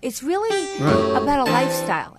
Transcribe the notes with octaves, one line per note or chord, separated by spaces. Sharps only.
G4
F#2 A2
E3 C4 D4 A5